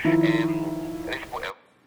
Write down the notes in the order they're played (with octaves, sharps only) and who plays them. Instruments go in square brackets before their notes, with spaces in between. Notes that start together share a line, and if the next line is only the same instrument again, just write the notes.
[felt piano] D#3 F3 E4